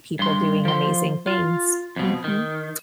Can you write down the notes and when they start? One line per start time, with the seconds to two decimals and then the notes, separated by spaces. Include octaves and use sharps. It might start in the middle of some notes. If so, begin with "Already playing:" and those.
0.19 G2 C6
0.65 F3 C6
1.27 F4
1.96 F2 B2
2.24 D#3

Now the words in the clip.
people doing amazing things mm-hmm.